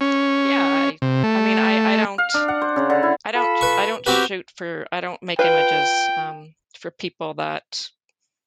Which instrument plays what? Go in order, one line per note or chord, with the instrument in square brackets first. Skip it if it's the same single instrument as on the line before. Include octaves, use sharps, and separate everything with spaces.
[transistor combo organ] C#4
C3
A3
[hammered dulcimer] F5
D4
F#5
C5
C#3
D3
E4
[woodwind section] F4 A4 B5
[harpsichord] B4 C#6
[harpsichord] C4 F#4 B4 [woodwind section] G4
[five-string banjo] F4 B4 [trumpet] G5